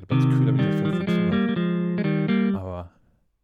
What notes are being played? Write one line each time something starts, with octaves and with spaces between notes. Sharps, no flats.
C3 D#3
D#3 G3
D#3
F3
G3
F3 G#3
G3 A#3
G3
F3 G#3
G#3
D#3 G3
G3 A#3